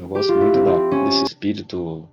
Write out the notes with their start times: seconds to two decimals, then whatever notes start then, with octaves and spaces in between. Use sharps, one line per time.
0.15 G4
0.29 F4
0.41 E4
0.54 C4
0.67 C4
0.91 C#4